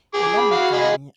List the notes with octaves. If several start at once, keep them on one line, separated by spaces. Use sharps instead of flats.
G#4 D6
B5
F#4 F5
G#4 D#5 B5